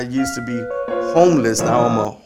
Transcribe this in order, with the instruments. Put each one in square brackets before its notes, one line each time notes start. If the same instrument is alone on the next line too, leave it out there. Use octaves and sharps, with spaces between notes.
[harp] F5 F6 B6
[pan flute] B4
[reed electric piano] C#5
[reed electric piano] A#3 C5 [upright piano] F4 C#5
[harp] A1 E5 [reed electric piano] D#3 F3 [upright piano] F4 C#5
[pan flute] D#6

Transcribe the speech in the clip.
used to be homeless? Now I'm a